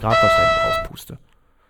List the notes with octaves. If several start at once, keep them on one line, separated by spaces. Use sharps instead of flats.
E5